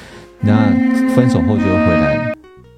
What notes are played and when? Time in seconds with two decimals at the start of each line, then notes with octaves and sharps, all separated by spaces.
0.41 A#3 C4
1.57 D#4